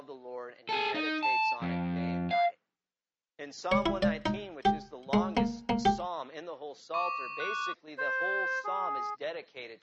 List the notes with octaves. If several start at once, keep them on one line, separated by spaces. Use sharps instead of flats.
G#4 A4
D#4
A5
F2
F5
C#5
E4
D5
D#4
G4
G#3
A#3
A#3
G4
C#6 D6
F#6
C5
G#4